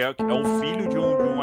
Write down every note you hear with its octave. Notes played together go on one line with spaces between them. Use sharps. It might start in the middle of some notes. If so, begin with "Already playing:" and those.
A3
A3
C4
C4
B3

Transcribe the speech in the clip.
é, é o filho de um, de um